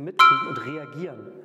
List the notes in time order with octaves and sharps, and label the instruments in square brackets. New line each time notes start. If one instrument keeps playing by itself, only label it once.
[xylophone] C6 E6 F6 D7